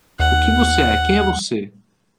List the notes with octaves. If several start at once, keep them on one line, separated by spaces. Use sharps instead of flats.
D#2 F#5